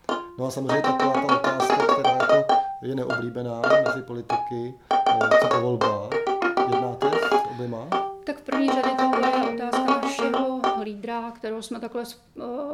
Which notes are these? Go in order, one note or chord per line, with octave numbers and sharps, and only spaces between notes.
F4
D#4
C4
C4
C#4
C#4
F4
G4
G#4
A#4
C#5
G5
F5
D#5
G5
F5
F5
D#5
F5
G#5
G5
G5
F5
D#5
D#5
C#5
C5
A#4
G4
F4
G4
G4
G#4
A#4
F5
G#4
G4
D#4
C4
C4
C4
A#3
C4
C4
A#3
C4
C#4
C#4
A#3
C4
G4